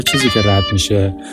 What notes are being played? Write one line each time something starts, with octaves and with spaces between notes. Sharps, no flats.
F5
D#5
G#4
D5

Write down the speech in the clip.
چیزی که رد میشه